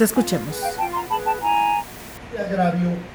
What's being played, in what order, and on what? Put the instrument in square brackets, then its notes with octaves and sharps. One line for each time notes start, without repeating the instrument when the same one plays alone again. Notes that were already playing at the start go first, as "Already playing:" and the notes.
[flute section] F4 F#5 G#5
D5
G#4 B4 D5
F5 G5
F4 G5 A5
A#5 C6
G#4 A5 B5
B4
G5 A5
E4 G#5 A#5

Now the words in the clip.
Escuchemos agravio